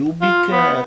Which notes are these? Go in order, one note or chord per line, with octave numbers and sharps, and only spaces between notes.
F4
B3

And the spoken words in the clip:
Ubik.